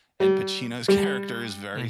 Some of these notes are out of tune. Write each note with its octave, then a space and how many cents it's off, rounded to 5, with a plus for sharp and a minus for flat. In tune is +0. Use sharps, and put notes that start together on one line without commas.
G3 -35
G3 +20